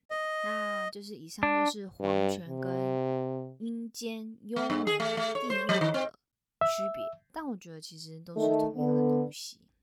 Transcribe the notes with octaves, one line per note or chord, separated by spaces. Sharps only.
D#5
D4
G2
C3
A3
G2
G#4
A3
A3
C#5
C5
F#3
D#3
C4
E5
D#3 A3
D3 B3